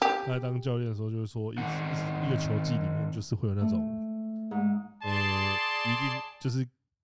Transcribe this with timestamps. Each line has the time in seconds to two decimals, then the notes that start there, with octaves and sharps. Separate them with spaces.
0.02 G4
1.58 D#3 C4 D#4 F#5
3.61 A3
4.51 G#2
5.03 G#4 D5 A5 C6